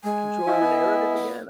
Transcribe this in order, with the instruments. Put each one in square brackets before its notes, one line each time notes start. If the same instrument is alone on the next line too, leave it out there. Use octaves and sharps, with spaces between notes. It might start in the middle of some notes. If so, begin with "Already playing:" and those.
[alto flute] G#3 [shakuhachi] G#5
[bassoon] F3 [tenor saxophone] E4 [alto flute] D#5
[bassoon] B3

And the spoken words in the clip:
control your narrative again.